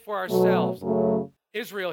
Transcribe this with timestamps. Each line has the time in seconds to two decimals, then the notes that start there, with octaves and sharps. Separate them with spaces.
0.29 B2 F#3 A3
0.79 F#2 C#3 F#3 A3